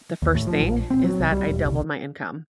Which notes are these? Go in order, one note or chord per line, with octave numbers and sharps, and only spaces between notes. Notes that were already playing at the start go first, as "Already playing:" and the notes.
D#2
A2
F3
A#1
C4
F#3
C2
G3
E1
C2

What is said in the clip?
The first thing is that I doubled my income.